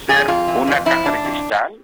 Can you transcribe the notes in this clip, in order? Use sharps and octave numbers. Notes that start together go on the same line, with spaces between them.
F2 G#4
F2 F4
E3
F2
F3 E4
G#2 D4
F2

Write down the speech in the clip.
ser una caja de cristal,